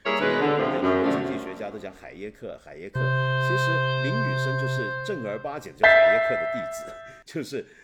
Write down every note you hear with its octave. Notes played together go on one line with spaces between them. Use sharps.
G3 A#3 E4 G#4 A#4 C#5
B2 G#3 B3 C#4 B4
D3
C3 F3
F#2
A#2 D3 F3 G3 A3
C3 C5
E5 G6 A6 B6 C7